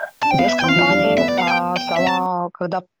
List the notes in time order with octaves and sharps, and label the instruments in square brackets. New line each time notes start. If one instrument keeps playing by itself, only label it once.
[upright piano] D4 [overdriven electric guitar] A5
[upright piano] C4 [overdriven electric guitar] G5
[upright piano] B3 [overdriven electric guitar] F5
[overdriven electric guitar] E5
[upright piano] E3 [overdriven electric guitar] G5
[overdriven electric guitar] F5
[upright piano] F3
G3
A3
[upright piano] B3 [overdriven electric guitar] E5
[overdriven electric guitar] D5
F5
G5
G5
[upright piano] C4 [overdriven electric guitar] E5
[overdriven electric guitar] A5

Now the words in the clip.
без компании. А сама, когда